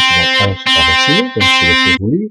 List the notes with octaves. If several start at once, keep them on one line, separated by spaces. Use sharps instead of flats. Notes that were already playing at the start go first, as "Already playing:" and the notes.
Already playing: C4
C4
C4